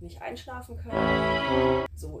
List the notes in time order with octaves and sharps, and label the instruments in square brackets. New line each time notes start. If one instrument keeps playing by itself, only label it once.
[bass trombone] A1 [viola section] C#4 E4 B5
[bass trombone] C3